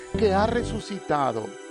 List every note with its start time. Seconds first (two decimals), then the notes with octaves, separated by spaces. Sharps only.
0.14 F2 G3
0.43 G#1
0.59 F#1 G2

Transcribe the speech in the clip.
que ha resucitado.